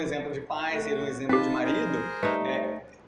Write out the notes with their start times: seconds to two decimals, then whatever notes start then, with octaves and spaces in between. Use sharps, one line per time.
0.72 A3 F#4
1.29 C4 D#4 F4 G4 B4 A5
1.64 G#4 A#4 C5
2.23 G3 A3 D#4 B4